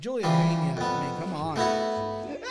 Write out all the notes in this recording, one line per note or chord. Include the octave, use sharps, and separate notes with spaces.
C#3 E3 F3 G3
F2 B3
A3 B3 E4 F#4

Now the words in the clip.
Julia Pena. I mean, come on.